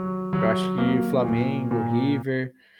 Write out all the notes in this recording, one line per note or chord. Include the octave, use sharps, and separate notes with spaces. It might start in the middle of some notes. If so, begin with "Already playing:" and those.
Already playing: F#3
F#3
A#3
A#2
A#2